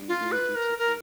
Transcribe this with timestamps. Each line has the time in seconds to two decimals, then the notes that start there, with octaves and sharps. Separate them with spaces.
0.08 F4
0.32 B4
0.55 A#4
0.78 A#4